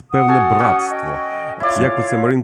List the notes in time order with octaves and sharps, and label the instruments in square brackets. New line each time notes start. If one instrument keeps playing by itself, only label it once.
[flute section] F#5 D#6
[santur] F#4 A4 G#5
C#4 F#4
[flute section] D#5 G5
[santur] E4 D5 [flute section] F4 C#5 F5